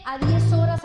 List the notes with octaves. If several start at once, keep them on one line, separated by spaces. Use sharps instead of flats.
A1